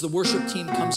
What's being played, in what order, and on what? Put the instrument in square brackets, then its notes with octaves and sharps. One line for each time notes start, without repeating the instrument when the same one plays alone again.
[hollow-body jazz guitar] A#3 [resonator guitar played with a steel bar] C4
[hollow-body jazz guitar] A#2 [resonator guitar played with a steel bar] F#4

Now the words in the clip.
the worship team comes